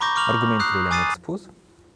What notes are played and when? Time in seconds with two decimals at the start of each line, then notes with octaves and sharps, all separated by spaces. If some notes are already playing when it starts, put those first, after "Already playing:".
0.01 A#5 B5 C#6 D6 G6 A#6
0.16 C#6 D6 F6 F7 F#7
0.59 D#6 F#6 C7
0.91 G#5 D6 D#6 A6 C7 D#7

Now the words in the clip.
Argumentele le-am expus.